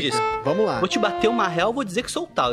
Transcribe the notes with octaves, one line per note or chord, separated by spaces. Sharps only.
A4
C5
F4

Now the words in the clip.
disso? Vamos lá. Vou te bater uma real, vou dizer que sou tal.